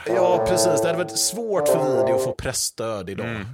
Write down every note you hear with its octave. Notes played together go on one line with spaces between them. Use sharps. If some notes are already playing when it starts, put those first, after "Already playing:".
A2
A#2
A2
D3
C3
A#2
C3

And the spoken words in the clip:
Ja, precis. Det hade varit svårt för Vidi att få pressstöd idag, mm.